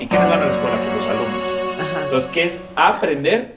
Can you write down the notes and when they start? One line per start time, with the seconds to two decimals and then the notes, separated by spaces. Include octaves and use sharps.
0.11 F#2 G3 A#3 D4 F#4 C#5 F#5